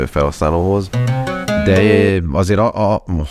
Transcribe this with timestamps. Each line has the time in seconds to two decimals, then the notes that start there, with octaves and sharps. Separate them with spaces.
0.93 B2
1.07 C3
1.27 F#3
1.48 G#3
1.76 A3